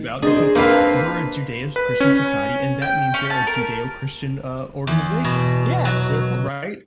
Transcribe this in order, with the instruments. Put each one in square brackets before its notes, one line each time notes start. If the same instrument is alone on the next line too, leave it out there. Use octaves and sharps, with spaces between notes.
[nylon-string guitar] D4 D#4 C5 [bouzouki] G#4
[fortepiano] A#3 F5 [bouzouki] C4 A5 [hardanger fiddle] B4
[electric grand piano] B4
C#4
[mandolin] G5
C#4
A5
A#4
[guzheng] E2
B2
F#3